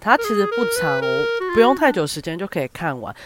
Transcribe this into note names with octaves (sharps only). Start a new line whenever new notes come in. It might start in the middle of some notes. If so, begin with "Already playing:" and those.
A#4
G#4
A#4
B4
A#4
F#4
F4
F#4
D4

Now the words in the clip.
它其实不长，我不用太久时间就可以看完。